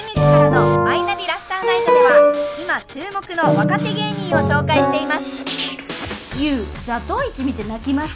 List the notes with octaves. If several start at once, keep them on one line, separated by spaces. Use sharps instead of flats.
G1 D3 D5
A#2 F4
A#4
B4
D4
C3 D#3 F#3 G3 D4
F#2 A2 C#3 C#4
C4 C#4 F#4